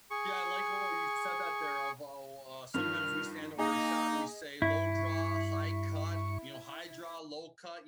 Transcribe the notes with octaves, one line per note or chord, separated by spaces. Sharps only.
G#4 C#6
G2 D#3 F3 F6
A#3 D#4 G#4 D#5
G2 E4 C#6